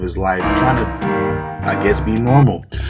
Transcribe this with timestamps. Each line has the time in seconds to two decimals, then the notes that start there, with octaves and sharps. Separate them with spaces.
0.40 A#1 G#2 E3 A#3 D#4
1.01 D#2 D#3 G3 A#3
1.63 G1 G2 D#3
2.27 D#3